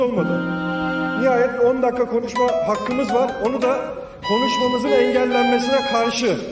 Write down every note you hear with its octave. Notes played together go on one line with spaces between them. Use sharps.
F3 C4 D#4 F6
B5
E5
C5
G#4
F#5
G5
C#5
D#4
B5
G#4
G5
G#5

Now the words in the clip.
olmadı. Nihayet 10 dakika konuşma hakkımız var. Onu da konuşmamızın engellenmesine karşı